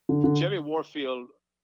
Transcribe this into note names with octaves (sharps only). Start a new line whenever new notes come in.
D3
D3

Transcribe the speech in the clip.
Jimmy Warfield,